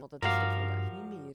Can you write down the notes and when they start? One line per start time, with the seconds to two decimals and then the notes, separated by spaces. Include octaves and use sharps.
0.22 G2 F3 G3 F#4 A#4 F5